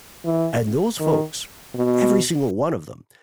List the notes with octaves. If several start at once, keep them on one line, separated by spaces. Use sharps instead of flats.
E3
D#3
B2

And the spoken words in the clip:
And those folks, every single one of them,